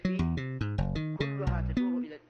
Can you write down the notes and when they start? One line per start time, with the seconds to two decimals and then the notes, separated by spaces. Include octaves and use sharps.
0.05 F#3
0.19 E2
0.37 C3
0.61 G#2
0.78 F#1
0.95 D#3
1.20 C#3
1.47 B1
1.77 B3